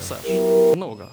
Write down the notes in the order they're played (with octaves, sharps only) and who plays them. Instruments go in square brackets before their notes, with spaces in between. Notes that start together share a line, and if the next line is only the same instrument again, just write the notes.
[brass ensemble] F#3 B3 E4 G4 A#4